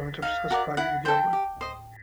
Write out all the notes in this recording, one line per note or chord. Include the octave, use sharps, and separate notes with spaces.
D#4 F5
F#4 A#4 D5
E4 F#5
A4 C5 G5
G4
C5 D#5